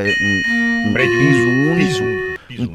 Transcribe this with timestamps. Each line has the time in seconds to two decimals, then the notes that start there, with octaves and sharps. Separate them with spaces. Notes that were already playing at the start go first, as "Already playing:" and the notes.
0.05 A#6 D#7 F#7
0.44 A#3 A#6
0.99 F4 C#6 A6 D#7
1.61 F#4